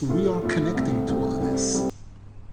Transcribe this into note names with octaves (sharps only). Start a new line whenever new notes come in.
A2 A3 F4 A4
A2 A3 F4 A4
C2 C3 A3 C4
C2 C3 A3 C4
C2 C3 G3 C4 A4
C3 G3